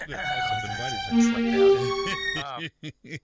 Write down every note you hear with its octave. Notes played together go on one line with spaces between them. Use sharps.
F#5
G5
A#3
G4
C#6
A#6